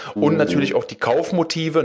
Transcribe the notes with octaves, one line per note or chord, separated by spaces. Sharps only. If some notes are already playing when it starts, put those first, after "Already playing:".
G#2
F2
G2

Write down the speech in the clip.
Und natürlich auch die Kaufmotive.